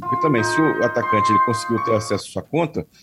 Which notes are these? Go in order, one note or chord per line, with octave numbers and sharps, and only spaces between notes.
F4
D#4
C6
C#6